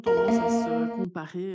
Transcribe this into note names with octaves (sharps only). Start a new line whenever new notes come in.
A#4
A#4
A#3